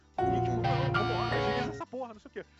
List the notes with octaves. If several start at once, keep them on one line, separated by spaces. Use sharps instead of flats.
A#1 E2 A#2 F4 F#4
C#3 G5
D2 F#5 D6 F6
C#3 B4 C#5 G#5 A#6